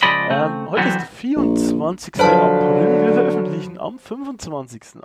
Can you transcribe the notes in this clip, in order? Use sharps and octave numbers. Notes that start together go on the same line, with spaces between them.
C#2 F3 G#3 D5 D#5 B5
C#3 A3 C4
D3 E3 F#3 B3 C4
A#1
D3 F3 F#3 B4 C5 A5